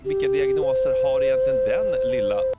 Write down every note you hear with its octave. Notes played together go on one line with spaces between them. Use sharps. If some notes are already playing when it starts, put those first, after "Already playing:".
G4
C5